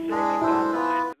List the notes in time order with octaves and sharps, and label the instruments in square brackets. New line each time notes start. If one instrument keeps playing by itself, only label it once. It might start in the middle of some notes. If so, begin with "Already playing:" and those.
Already playing: [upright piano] E4
[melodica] G#3 D4 G#4
[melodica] G#3 D4 A4 C5 [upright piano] E4
[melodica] B3 F4 B4